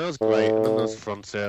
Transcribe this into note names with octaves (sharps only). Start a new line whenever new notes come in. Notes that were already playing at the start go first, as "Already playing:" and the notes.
A2